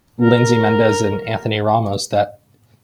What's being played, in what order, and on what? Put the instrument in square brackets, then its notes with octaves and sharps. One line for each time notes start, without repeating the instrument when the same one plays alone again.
[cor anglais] A#4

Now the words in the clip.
Lindsay Mendez and Anthony Ramos, that